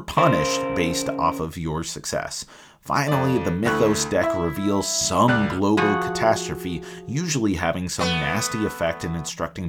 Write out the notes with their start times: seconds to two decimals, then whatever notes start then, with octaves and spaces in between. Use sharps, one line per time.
0.18 C#3 A#4 C5
3.08 F2 D5
3.65 D2 A3 E4 C#6 F#6
4.21 E4 E5
5.28 C#2 D5 F#6
5.77 F3 F#4 G#4
7.99 A3 B3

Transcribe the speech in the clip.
punished based off of your success. Finally, the Mythos deck reveals some global catastrophe, usually having some nasty effect in instructing